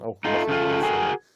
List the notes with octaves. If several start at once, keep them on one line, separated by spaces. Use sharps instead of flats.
A3 D#4 F4
C#3 F4
F#4 G#4 A#4